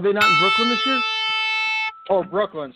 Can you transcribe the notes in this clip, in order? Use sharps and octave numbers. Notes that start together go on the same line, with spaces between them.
A4 E6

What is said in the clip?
they not in Brooklyn this year? Oh, Brooklyn.